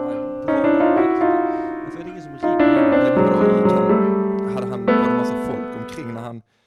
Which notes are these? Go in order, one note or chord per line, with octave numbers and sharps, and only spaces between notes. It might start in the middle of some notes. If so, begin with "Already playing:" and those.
Already playing: C4 D4
C#4 D#4
D4 E4
D#4 F4
E4 F#4
D#4 F4
D#4 F4
D4 E4
C#4 D#4
C4 D4
F#3 G#3
F#3 G#3
F#3 G#3
G3 A3
A3 B3